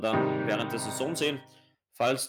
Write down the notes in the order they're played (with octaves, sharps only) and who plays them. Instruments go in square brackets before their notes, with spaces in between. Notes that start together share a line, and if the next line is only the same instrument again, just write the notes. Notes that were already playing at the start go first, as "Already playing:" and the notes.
[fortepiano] G#2 C3 D#3 G3 D#4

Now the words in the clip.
dann während der Saison sehen, falls